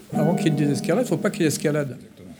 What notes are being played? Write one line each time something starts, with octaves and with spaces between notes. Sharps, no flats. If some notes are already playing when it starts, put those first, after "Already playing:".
D#3 G3 G#3 A#3 F#5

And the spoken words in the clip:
avant qu'il y ait une désescalade, il ne faut pas qu'il y ait escalade.